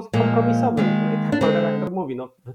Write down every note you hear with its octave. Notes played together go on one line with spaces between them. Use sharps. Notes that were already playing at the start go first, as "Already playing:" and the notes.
A#2 F3 G#3 A#3
D#3 G#3
D4
D3 G#3 C4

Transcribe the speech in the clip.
kompromisowym. No i tak pan redaktor mówi, no,